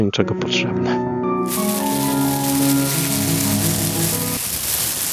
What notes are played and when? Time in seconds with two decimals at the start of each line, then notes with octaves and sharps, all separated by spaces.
0.21 F#3
0.38 B2
0.54 F#3
0.72 B2
0.89 B2 A5
1.06 B2
1.23 F#3 D6
1.40 F#3
1.57 G#3 C#6
1.74 C#4
1.80 A5
1.91 C#3
2.02 B5
2.08 C#3
2.25 C#3 G#5
2.42 C#4
2.60 C#3
2.77 C#3
2.93 E3
3.10 G#2
3.27 E3
3.45 G#2
3.62 E3
3.78 E3
3.95 E3
4.12 B3